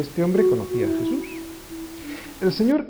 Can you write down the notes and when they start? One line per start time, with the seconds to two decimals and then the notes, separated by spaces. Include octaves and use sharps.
0.32 F#4
0.69 F#4
0.79 E4
1.70 E4
2.01 D4
2.32 C#4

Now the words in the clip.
este hombre conocía a Jesús. El Señor